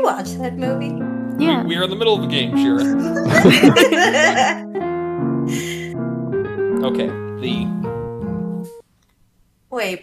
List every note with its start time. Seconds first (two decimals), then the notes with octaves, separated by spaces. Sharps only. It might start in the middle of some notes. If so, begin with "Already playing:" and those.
Already playing: C4
0.25 F2
0.63 C3 E3 A#3
1.00 A#2 C4
1.38 F3 A#3
1.77 E2
2.15 C3 F3 A#3
2.52 G#2 C#4
2.78 C#4
2.90 F3 A#3
3.03 E4
3.28 A#2
3.66 G#3
4.04 A#2
4.42 G#3
4.75 G4
4.80 E2 F4
5.18 C#3 E3 G3 A#3
5.56 E2
5.94 C3 E3 A#3
6.32 G#2 G4
6.45 G#4
6.58 G4
6.70 G3 A#3
7.08 G#2 G#4
7.46 F3 G#3
7.84 A#2 A#4
8.22 F3 G#3